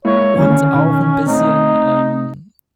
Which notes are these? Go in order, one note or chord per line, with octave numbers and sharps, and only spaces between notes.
G#3 A#3 E4 C#5
D3 D#3 C#4
B2 D#3 D#4
A3 C4 D#4